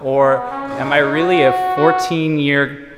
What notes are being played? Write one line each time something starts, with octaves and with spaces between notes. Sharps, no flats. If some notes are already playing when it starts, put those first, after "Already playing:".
B3
C#4
D#4
F#4
F#4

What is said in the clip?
Or am I really a 14 year